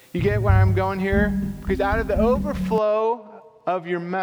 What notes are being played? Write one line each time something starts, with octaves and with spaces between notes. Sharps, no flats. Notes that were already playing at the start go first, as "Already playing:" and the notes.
B2
A2
G2
E3
A3
G3
B3
C4
B3
A3
G3
F#3